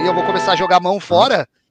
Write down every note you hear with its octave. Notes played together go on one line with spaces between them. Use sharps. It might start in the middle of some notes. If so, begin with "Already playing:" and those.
Already playing: E2 C#3 G3 B3 E4 A5